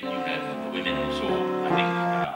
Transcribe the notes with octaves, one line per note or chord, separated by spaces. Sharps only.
D3 C4
D2
D2 C4
D3 F#3
F3 A#3